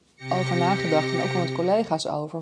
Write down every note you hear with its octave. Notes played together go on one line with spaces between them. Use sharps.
C3 G4 A#6 C#7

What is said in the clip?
over nagedacht en ook wel met collega's over.